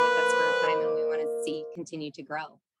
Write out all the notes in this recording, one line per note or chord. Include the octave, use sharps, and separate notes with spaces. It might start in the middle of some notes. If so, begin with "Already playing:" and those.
Already playing: A#2 A#3 F4 B4
F3
A#3
A#2
D#4
A#3